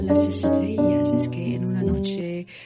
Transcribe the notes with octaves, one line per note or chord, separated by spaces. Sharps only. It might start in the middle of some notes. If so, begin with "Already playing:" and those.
Already playing: F#2
G#3 D4
F#2 C#4 D#4
B2 D4
B2
B2
G3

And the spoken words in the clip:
las estrellas, es que en una noche